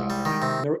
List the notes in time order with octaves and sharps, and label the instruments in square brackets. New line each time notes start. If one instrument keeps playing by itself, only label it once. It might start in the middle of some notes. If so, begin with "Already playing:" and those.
Already playing: [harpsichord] C2 [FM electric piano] G#3
[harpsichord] G3
D#3
C3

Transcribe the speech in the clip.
out there now. There,